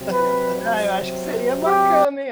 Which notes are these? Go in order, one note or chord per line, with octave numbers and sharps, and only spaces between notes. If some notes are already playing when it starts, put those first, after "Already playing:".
Already playing: C3 F#3 C4
B4
G4